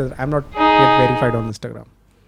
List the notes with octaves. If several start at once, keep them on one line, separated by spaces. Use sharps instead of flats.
D#4 G#4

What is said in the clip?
I am not yet verified on Instagram